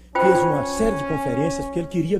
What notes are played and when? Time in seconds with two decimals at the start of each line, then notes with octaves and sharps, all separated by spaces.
0.15 C#4 F4 C5 G5